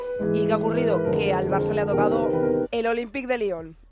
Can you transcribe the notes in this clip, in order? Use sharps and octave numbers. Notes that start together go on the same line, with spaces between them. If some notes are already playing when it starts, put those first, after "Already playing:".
Already playing: B4
G#2 E3 G#3
G#2 E3 G#3
A#4
B4
F2 D3 F3 G#3 A#4
F2 D3 F3 G#3
E2 C3 D#3 A#4
C5
B4
A#4
E2 C3 D#3 B4
A#4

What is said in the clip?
¿Y qué ha ocurrido? Que al Barça le ha tocado el Olympique de Lyon.